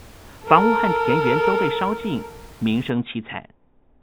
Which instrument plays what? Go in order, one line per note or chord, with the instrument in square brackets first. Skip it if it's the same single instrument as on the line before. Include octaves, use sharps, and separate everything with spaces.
[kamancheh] A4 A#4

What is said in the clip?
房屋和田园都被烧尽，民生凄惨。